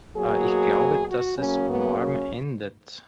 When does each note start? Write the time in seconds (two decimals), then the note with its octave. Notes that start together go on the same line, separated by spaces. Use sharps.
0.15 B2 F#3 A#3 G#4
1.07 F#4
1.37 C#3 F#3 A#3 C#4
1.67 B3
1.98 C#4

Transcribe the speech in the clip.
Äh, ich glaube, dass es morgen endet.